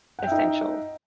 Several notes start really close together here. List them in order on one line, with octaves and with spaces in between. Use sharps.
F#5 G5 E5 D#4